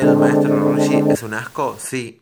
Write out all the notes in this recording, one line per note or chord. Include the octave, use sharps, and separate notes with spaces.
D3 G#3 C4 D4